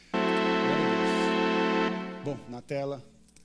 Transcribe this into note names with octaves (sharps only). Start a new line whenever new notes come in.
F#3 A3 C4 E4